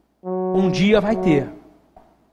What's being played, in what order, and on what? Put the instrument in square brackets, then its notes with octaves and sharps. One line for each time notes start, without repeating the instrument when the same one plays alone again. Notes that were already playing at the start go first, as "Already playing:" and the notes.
[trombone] F#3
G#3
F#3